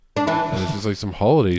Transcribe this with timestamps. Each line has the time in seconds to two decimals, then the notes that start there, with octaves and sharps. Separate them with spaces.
0.17 D4
0.27 E3 E4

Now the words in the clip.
and it's just like some holiday.